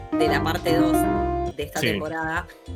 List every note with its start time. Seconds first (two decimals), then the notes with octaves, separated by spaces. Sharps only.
0.12 D#4
0.20 F4
0.28 C2 G4
0.66 C3 D#3 F4
0.79 D#4
0.94 F4
1.04 C2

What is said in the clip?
la parte 2 de esta temporada.